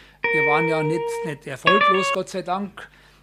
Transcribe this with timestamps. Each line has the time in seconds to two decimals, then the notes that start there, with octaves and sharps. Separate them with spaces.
0.24 A#4
1.67 C#5
1.81 D5
1.94 C#5